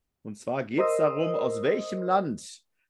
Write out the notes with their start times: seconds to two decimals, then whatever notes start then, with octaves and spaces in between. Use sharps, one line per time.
0.78 A#4 C5 D#5 D#6 E6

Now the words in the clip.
Und zwar geht es darum, aus welchem Land